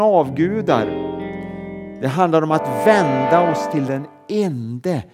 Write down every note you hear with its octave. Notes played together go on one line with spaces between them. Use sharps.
C2 F2 C#3
F1 C4 D#4 G4 G#4 A#4 C#5
G3
G2 A3 B3 D4